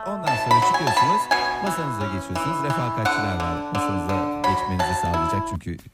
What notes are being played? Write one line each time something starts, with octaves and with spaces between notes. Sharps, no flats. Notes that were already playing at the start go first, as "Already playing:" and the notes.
Already playing: A3
B2 A5
B5
F#3
G#5
A5
B2 B5
B2 G#5
E3
C#4
E3
E3
D3 F#5
D3
D3
D3
F#3 B5
F#3 A5
E4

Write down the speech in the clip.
Ondan sonra çıkıyorsunuz masanıza geçiyorsunuz refakatçiler var masanıza geçmenizi sağlayacak çünkü